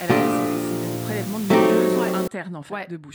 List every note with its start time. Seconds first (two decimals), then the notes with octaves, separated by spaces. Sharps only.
0.10 A#2 F3 A3 D4 G4
1.50 F#3 A3 C4 D#4 G4